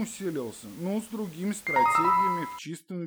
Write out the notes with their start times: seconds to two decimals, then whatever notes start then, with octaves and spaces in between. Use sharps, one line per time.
1.67 C7
1.76 A#5
1.86 D#6
1.95 E6
2.05 B5